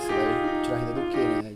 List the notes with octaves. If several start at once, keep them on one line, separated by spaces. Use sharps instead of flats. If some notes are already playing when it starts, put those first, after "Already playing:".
Already playing: F4 G#4
D#4 G4
F4
D#4
F4
D#4 G4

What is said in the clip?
Você vai tirar renda do quê, né?